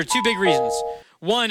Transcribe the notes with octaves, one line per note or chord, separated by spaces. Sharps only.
A5 B5
A#4 D#5 F5 G#5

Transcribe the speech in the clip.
are two big reasons. One